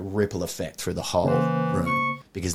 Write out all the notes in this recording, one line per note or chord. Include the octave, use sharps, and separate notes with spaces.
C#3 E3 A#3 C5
C#6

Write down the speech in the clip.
ripple effect through the whole room because